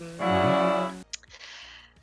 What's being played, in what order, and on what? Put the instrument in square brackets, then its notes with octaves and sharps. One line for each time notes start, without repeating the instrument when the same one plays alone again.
[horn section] C#3 E4 [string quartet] F#3 C#4 F#5 [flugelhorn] D5